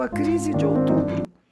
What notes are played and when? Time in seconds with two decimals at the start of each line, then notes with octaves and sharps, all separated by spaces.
0.12 G#2 F4
0.54 D#3 D4
0.75 C4
0.89 D#4
0.95 G2 D4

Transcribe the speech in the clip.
a crise de outubro,